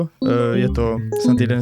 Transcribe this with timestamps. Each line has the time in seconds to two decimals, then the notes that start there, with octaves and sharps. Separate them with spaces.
0.22 C4
0.40 C5
0.54 G3
0.69 C#2
0.85 A#2
0.97 A2
1.12 G#4
1.24 B3
1.37 A2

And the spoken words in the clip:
Uh, je to snad jeden